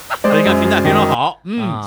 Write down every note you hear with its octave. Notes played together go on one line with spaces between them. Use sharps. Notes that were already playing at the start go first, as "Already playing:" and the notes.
G#3 C5 D5
F#2
F#2
D#3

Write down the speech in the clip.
人家看评价非常好，嗯，啊。